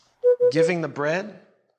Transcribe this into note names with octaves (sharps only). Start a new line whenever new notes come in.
B4
B4
B4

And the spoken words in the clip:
giving the bread,